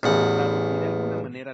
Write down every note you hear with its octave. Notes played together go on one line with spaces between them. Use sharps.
A1 E2 F#5